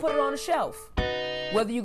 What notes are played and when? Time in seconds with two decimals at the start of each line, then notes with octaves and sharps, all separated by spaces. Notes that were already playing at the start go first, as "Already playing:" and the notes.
0.07 A4 D#5 D6 D#6
0.98 C#3 D#4 F#4 B4 D#5 A6